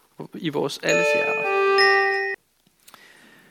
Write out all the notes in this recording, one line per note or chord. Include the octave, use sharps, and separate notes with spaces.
A4 D5 D#7
G4 G5
A#6 B6